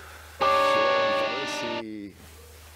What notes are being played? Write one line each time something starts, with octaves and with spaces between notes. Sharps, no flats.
D4 D#4 G4 C#5